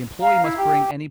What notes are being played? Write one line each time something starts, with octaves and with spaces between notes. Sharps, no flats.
F5 A#5
E4
G4